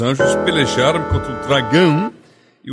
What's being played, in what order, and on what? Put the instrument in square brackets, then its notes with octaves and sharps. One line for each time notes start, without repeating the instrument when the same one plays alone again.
[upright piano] E2 G#3 [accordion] D4 A4 [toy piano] F#4 C#5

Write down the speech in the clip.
anjos pelejaram contra o dragão, e